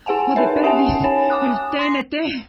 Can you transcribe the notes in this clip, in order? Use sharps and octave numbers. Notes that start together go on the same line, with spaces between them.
E4 G#4 F#5 G#5 A5
D#4 A#4 B4 C#5 E5
C#4 G4 E5 F#5 G#5 A5
D#4 C#5 G#5
G#5 D6 D#6 F#6
C6 A#6 C7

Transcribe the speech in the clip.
o de perdis el TNT,